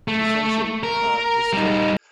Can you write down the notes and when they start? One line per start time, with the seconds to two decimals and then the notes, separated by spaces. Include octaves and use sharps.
0.08 A3
0.83 A#4
1.53 G3 D#4